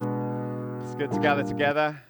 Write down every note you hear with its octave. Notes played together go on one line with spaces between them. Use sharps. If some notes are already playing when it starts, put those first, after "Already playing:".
Already playing: B2 G#3 B3 D4
A#2 G3 A#3 D4